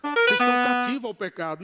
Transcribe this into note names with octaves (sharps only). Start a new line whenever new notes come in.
D4
A#4
B4
B3